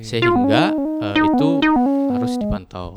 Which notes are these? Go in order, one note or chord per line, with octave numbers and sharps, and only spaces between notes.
F4
B3
C#4
D#4
C#4
D#4
D#4
B3
C#4
D#4
B3
C#4
B3
G#3